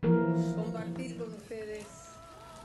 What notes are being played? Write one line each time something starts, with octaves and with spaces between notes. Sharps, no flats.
E3 F3 A#3 A#4